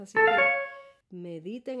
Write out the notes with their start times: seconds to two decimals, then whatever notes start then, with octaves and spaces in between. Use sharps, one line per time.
0.17 A4
0.27 F5
0.38 C#5